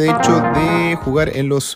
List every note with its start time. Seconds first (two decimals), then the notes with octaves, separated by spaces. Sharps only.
0.08 F3 A#3
0.20 C4
0.24 A#2
0.32 D#4
0.40 F3 F4
0.56 F3 D#4
0.68 G#3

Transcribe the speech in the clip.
de hecho de jugar en los